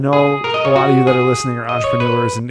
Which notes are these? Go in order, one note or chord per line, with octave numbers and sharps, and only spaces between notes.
G#4
A#4
D#5
C#5
F#4
G#4
D#5
C#5
B4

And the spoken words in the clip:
know a lot of you that are listening are entrepreneurs and,